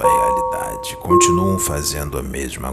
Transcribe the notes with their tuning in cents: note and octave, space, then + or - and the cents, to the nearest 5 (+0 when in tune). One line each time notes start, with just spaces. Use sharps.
C5 -35 A#5 -5 C#6 +25
F4 +0 C6 +40